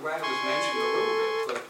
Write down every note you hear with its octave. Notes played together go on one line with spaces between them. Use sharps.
G#5 C6 C#6
D5
A4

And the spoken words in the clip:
glad it was mentioned a little bit, but